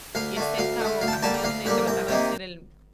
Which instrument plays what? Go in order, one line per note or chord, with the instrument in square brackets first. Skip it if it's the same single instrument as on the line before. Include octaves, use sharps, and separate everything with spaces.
[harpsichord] D2 F5
D3 A3
D2 F5
D3 A3
D2 F5
A5
G5
D3 G3 A#3 A5
G5
D2 F5
D3 G3 A#3 G5
C2 G5
C3 D#3 A#3 G5